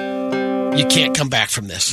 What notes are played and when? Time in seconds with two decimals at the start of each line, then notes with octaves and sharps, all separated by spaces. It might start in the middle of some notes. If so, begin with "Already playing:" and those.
Already playing: G3 C4
0.32 G3
0.72 G3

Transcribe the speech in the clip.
You can't come back from this.